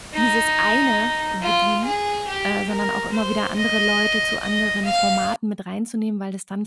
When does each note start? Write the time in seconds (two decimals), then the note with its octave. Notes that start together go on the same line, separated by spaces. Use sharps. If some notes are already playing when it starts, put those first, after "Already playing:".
0.14 D#4
1.42 F4
1.85 G#4
2.27 G4
2.70 A#4
3.13 C5
3.56 D#5
4.42 D#5
4.85 F5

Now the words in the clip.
dieses eine bedienen, äh, sondern auch immer wieder andere Leute zu anderen Formaten mit reinzunehmen, weil das dann